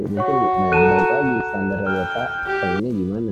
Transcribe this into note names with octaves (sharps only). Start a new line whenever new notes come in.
F#4 C#5 F#5 C#6
A4 A5 A#5 F#6 D#7 E7
G5 F6
G4